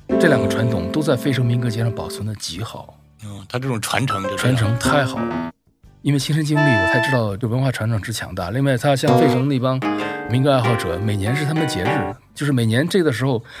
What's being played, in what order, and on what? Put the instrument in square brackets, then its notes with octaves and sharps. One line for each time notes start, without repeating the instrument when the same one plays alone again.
[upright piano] G3 A3 C4
[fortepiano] E6
C5
F6
C#4
C3
A#2
E2
[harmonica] E4 [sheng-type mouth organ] A5
[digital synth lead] B2 [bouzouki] A#3
[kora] G#2 A#3 G#4
D3 C5 F5
C4 F4 G4 A#4
F#3
D#3 B4 F#5
D3 G3 C#4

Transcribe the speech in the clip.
这两个传统都在费城民歌节上保存的极好。嗯，他这种传承就传承太好了，因为亲身经历，我才知道这文化传承之强大。另外，他像费城那帮民歌爱好者，每年是他们节日，就是每年这个时候，